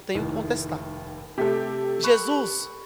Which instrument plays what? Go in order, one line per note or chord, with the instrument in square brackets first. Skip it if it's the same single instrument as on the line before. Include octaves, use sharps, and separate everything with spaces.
[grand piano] F1 D#2 A2
[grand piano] C3 A3 [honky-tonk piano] G4 A4
[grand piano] B5 C#6 F#6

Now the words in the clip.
tenho que contestar. Jesus